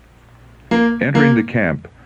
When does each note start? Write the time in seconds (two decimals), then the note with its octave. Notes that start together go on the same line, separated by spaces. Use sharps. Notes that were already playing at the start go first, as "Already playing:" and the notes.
0.71 A#3
1.15 A#3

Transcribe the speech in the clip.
Entering the camp,